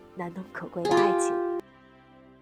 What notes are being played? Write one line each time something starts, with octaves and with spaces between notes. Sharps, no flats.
G#4
F4
G4